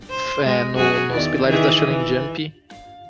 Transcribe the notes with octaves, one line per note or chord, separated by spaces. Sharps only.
C5
G#3
F#2 F#4 G#4
E2 D#3 D5
D#3 E3 G#4
E3